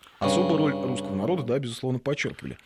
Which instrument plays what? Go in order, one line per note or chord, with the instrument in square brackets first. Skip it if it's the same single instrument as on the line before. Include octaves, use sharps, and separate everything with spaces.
[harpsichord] G2 C#3